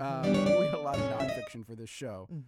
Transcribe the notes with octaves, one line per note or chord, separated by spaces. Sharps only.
E3 G3 B3 D4 D5
C#5
D5
A2 F3 A3 C#4 C#5
E5
D#5